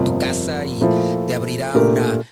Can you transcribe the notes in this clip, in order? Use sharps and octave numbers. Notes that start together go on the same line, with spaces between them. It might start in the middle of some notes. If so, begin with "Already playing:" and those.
Already playing: G1 F2 C3 F3 A#3
A#2 F3 A3 E4
A#2 A3 D4 G4 A#4